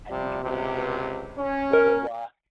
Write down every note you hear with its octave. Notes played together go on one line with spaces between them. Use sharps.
C3 F3 G3
C#2 C3
C#4
A#4